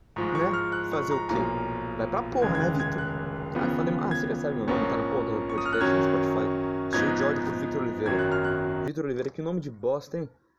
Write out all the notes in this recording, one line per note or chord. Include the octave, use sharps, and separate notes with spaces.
G#2 F3 G#3 C#6
C#6
F6
F#6
C#6
A#5
B1 A#2 F3 A#5
F1 D#2 C#3 G#3 G#6
G#6
F#6
G#6
F#6
D#2 C#3 F3 B3
G#6
A#1 G#2 F3 A#3 C#4
C#6
D#6
F6
F#6
F#2 D#3 F#3 C#4 G#6
G#2 F3 B3 D#4 G#6
G#6
G#1 F#2 D#3 F#3 G#6
F#6
F6
F#6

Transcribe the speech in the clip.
né? Fazer o quê? Vai pra porra, né, Vitor? Ah, falei, ah, você já sabe meu nome, tá na porra do podcast, no Spotify. Cheio de ódio por Victor Oliveira. Victor Oliveira, que nome de bosta, hein?